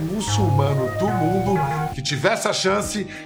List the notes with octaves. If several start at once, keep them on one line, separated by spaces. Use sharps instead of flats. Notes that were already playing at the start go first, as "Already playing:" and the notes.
A#5
G#2 G#5
C#3 D#5
A#2
G#2
A#2
A#2 F#5
F#3 G#5
D#3
C#3
D#3
F#5